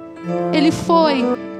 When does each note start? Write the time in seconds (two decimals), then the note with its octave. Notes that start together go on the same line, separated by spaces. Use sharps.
0.23 F3
0.86 F#3
1.02 A#3
1.18 B3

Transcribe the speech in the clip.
ele foi.